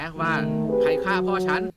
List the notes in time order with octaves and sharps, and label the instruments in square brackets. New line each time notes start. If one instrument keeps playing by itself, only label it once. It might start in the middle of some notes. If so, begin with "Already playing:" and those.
[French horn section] D#3 A3
C4 G4 G#4 B4
F#3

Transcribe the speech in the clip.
ว่าอืมใครฆ่าพ่อฉัน